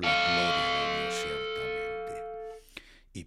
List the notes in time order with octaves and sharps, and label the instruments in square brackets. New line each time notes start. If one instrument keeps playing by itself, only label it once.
[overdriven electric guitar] A4 F5